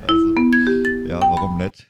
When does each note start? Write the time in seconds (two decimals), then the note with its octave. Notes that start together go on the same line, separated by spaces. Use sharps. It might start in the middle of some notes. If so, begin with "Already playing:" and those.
0.09 E4
0.37 B3
0.53 G#6
0.67 G4
0.85 A6
1.22 G5
1.37 B5